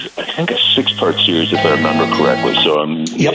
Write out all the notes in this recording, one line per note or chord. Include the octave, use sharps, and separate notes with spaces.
G#2
E3 A#3 C#4 C5 E5 G5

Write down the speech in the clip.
I think a six part series if I remember correctly. So I'm yep.